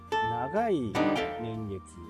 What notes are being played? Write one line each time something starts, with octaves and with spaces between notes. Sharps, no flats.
A4
D3 G3 B3 D4 D#4
A4 E5 F5 G5